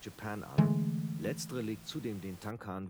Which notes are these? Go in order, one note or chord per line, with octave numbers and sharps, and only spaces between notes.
D3 E3 G#3 A3